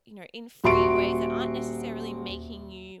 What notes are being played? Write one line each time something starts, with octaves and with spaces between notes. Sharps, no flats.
D#1 F#4 E5 C6 C#6 D7